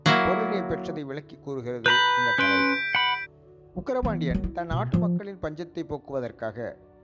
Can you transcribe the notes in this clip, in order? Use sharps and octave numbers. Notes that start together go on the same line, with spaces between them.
F#3 A#3 E4
B4 A#5 B5 G6 B6
C#4 B4 C6 G6 D7
F#5 B5
E3 B3
D#3 F#3
E4
B2
F3